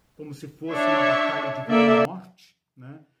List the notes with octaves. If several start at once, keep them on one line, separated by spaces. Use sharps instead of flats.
D4 C#5 E5
A#3 A4 D5 E5